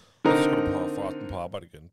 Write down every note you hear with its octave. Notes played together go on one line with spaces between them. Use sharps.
D3 C4 D#4 A#4